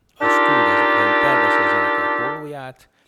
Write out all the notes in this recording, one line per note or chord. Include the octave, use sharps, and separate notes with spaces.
D4 D#4 F4 G4 A4 A#4